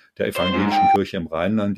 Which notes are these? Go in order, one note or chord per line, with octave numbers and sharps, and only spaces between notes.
C5
G#2
G5